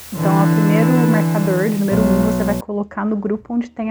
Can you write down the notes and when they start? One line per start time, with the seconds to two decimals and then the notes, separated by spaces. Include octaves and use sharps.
0.16 D3 E3
1.89 B1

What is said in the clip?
Então, o primeiro marcador de número 1 um, você vai colocar no grupo onde tem